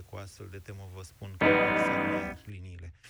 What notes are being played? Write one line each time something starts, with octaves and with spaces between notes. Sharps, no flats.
A1 F#2 G3 B3 D#4 B4